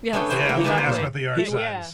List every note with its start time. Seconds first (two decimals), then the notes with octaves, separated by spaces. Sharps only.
0.13 A3 B3 C#4 D4 G#4 G5
0.30 A3 E4 G4 B4 C5 G5
0.46 A#3 A#5
0.64 A#3 D#4 G4 B4 G#5 A5
0.78 C5